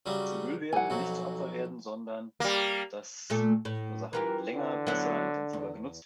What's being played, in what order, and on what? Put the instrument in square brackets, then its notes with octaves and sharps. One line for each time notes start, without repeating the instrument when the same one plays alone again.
[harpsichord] C#3 F#3 G3
[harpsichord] C2 [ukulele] F#5 G#5
[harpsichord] B1 F2 F#3
[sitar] G3 A#3
[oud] A#2 A3 A4
A2
[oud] E3 F4 G4 [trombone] A#4
[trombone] D3
[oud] F#3 B3 E4
E2